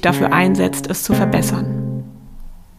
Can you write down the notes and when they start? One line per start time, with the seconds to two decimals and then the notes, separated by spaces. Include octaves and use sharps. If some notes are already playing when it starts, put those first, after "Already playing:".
0.08 C#3
1.12 C3 G#3 A3 C4